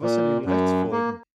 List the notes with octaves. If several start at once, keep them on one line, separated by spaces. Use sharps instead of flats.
A#2
F#2
A#3